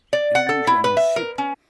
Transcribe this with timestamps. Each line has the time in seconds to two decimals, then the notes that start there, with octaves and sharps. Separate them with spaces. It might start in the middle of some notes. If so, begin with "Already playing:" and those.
0.13 D5
0.35 F#5
0.49 A4
0.67 E4
0.84 B4
0.97 E5
1.16 A#4
1.38 C#4